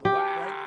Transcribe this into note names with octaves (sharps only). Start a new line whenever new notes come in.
G4